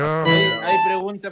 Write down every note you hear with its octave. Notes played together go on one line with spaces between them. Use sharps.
E3 B5
A5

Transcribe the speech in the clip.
oh. ¿Hay, ¿Hay pregunta